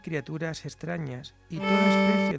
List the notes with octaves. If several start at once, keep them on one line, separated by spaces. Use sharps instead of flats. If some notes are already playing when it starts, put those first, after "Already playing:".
G3 A4